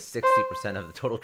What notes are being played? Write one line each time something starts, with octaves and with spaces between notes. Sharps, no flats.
C5